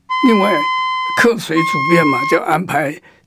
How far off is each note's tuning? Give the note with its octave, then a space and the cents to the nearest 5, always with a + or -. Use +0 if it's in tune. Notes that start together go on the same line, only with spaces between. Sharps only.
C6 -30
C6 +35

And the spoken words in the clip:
另外客随主便嘛，就安排